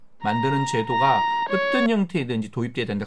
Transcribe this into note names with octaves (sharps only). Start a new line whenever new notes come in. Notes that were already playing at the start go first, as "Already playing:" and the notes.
A#5
A#5
C#5